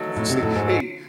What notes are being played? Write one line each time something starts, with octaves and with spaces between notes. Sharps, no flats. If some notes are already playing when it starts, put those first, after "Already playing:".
Already playing: F#3 A3 D#4 F#4 A4
A2
C3
A2
G#2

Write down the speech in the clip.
com você. Ei,